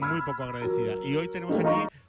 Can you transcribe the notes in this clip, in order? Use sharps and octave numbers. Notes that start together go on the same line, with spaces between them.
B5 E6 F6 G#6
F#3 A#4
E3 G3 A3 A#3 D#4
D#4 F4 D#5 A#5 C#6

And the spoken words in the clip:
muy poco agradecida. Y hoy tenemos aquí